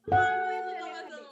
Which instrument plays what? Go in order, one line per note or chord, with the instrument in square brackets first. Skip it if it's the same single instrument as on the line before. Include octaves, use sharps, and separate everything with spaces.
[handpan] A4 F#5